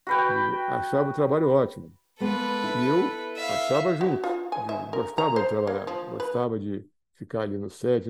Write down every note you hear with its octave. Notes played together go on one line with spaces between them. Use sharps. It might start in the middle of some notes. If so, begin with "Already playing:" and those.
F#4 B4 G5
G#3 A#3 B3 A4 B4
E4
E5 F5
F#4
F4
G#5
E5
A#4
A#5
C5
A#3
F3
B4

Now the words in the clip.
digo, achava o trabalho ótimo. E eu achava junto, digo, gostava de trabalhar, gostava de ficar ali no set.